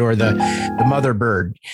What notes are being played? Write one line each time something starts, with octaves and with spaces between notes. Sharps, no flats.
G#2 F3 B3 F6
G#5
G5
G#5